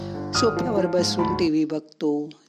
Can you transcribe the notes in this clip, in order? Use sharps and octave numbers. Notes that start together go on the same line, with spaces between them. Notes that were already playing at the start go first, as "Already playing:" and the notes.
Already playing: G1
D3
G#1 D#6 F6
F3
F3
G#2
D2 A5 B5